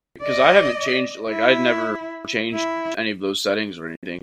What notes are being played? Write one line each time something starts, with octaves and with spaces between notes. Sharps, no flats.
D5 D#5
E4
E4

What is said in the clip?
Because I haven't changed. Like, I never changed any of those settings or anything.